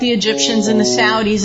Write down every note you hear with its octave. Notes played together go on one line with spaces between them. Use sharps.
C#3
B2